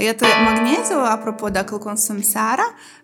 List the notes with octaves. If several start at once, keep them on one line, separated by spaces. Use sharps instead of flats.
A3 B4 D5 G#5